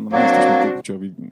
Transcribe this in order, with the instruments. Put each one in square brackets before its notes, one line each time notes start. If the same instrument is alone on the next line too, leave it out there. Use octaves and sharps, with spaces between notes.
[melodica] F#3 A#3 [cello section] C4 D4 F#4